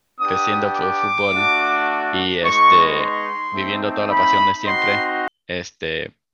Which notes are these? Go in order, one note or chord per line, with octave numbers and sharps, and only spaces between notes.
B3 D4 G4 D#6
D6
A3 D4 F#4
G#3 B3 D#4 C#6
C6
A3 C4 D#4
B5
C4 D#4 F#4 C6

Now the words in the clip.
creciendo por el fútbol y este, viviendo toda la pasión de siempre. Este,